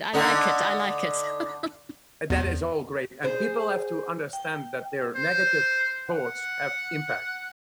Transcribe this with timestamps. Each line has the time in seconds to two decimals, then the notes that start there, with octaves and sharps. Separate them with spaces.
0.14 D3 D#4
2.30 E2
3.23 G#4 C5
4.33 G5
5.16 C5
6.09 F#5